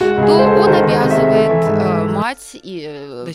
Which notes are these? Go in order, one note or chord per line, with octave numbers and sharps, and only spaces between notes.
G#3 F#4
C#2
G#4
G#3
C5
A4
G#3
D#3 C5
D#3
D#5
C3
E5
G#3
A3
E3
G#2